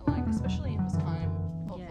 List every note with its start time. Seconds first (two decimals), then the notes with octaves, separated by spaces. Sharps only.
0.07 E2 B2 D4
0.17 B3
0.27 A3
0.36 E2 E3
0.39 B2
0.46 F#3
0.65 F#2 D3
0.79 F#3
0.93 F#2 D3 E3
1.08 E3
1.22 F#2 D3